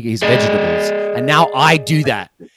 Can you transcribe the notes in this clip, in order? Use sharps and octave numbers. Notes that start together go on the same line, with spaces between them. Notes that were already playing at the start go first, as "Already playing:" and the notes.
G#4 D5 D#5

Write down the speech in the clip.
He's vegetables. And now I do that.